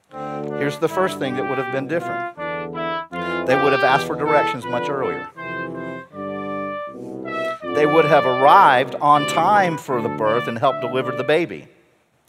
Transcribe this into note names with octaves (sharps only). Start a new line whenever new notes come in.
D2 D3 C4
D4
G2 D3 E4
G4
C2 B2
F4
E2 D3 D4
E4
F2 E3 F4
G4
E2 B2
A4
F2 D3 B4
A4
F2 C3 E3 C5
C5
G2 D3 D5
C2 B2
E5
F2 D3 D5
C2 B2
D2 C3 E3 D5
B4
D2 D3 A4
D5
D2 D3 E5
D5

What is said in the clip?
Here's the first thing that would have been different they would have asked for directions much earlier. They would have arrived on time for the birth and helped deliver the baby.